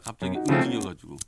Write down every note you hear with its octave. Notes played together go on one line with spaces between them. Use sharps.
F#2
D#4 F#4
C#3 F3 A3 C4 C#4 F4
A#3 C#4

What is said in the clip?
갑자기 움직여가지고